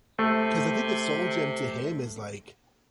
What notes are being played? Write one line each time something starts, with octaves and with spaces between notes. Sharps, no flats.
C3 A3